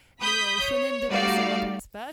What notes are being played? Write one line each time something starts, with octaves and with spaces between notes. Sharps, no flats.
B5 D#6 G6 B6
C#5
G3 A3 D#4 F#4 D5 F5